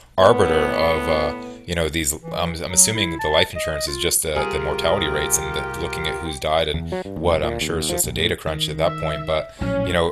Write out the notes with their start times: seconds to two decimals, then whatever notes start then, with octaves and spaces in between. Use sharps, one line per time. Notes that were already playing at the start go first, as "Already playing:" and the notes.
0.20 A2 B3
2.22 E3
2.68 F#3
2.94 E4
3.19 A5
3.56 D#5
3.87 F4
4.36 C2 F4 G4 G#4 A#4
6.74 E2
6.92 F#3
7.05 G2
7.16 D#2
7.32 F1
7.43 A#2
7.61 D#2
7.89 F3
8.04 A#1
8.20 A2
8.47 D#3
8.83 E5
9.61 A#1 A2 F#3 C#4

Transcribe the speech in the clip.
arbiter of. Uh, you know these I'm, assuming the life insurance is just the, the mortality rates and the, looking at who's died and what i'm sure it's just a data crunch at that point. But you know